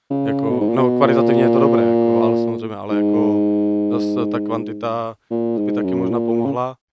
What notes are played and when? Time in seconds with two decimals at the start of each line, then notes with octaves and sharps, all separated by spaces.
0.10 C#3
0.50 B2
0.60 G#2
0.69 A#2
0.77 B2
1.03 A#2
2.91 G#2
5.31 A#2
5.58 G#2
5.85 F#2
6.11 A#2
6.45 C#3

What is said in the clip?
jako, no kvalitativně je to dobré, jako, ale samozřejmě, ale jako zase ta kvantita zase by taky možná pomohla